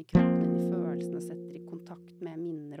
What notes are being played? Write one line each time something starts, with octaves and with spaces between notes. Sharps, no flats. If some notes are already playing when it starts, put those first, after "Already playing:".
F3 A#3 C4